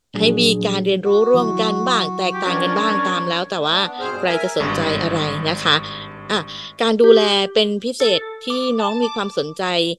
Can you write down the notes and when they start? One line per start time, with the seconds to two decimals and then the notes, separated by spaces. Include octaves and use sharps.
0.14 A#2 F3 F#3 D4 G#4
1.05 F#4
1.34 E3 F#3
2.33 G4
2.45 C#4 D4 A#4 C#5
3.58 A3
3.71 D4
3.86 B3
4.00 G2 B2 C4 G#4 C5 F6
4.14 G3
4.27 A#4 E5 G#5 A#5
4.60 G#1 G2
7.04 G4
8.00 A4
8.50 D6
8.80 A5
9.02 D6